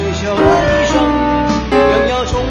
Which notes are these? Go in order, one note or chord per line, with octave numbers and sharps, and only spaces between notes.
G1 D#4 G4
D5
D4 D#4
C4 G#4 C#5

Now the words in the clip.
求了一生，仍要从